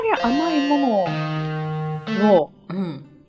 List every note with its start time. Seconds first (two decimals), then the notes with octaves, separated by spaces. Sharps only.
0.17 C5 F5
1.07 D#3
2.08 A3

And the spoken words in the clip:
甘いものをうん。